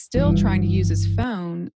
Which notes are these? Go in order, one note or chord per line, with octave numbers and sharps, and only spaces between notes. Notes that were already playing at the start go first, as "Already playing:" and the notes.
G1 G2 E3